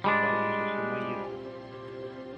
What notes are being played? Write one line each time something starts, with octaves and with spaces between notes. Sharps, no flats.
G3 G#3 D4